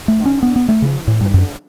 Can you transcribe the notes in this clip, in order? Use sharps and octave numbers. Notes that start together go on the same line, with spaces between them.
A3
C#4
B3
B3
A3
C#3
A2
G2
F#2